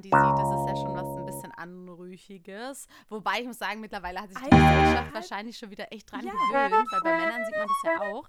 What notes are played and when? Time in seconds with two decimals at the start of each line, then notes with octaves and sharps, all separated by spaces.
0.12 C#2 A#5
4.52 D#2
6.35 C6
6.52 C#4
6.71 A4
6.86 E6
7.04 E4
7.34 E5
7.51 D#5
7.66 C#6
7.85 E4
8.00 D#5